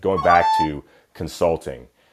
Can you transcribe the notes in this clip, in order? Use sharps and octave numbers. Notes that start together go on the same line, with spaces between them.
C#6
F#5
D6
G5
A5